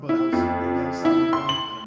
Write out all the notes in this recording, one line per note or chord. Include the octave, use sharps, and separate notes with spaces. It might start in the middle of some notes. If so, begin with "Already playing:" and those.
E4
F2
E4
C6
F#7